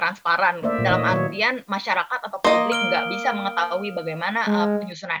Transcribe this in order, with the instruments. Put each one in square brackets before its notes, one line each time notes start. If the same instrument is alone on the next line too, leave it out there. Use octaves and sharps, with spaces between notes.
[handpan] A3 A#3 C5 D5 E5
A#2
E3 D#4 C#5 D#5
D#3 F#3 C#5 D#5
[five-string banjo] A#3 D#5 [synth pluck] C6 [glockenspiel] D#6
[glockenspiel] F6 D7 G7
[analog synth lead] G#3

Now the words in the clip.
transparan dalam artian masyarakat atau publik nggak bisa mengetahui bagaimana uh, penyusunan